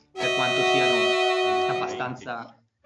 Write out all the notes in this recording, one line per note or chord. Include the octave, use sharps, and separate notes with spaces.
F#4 D#5 E5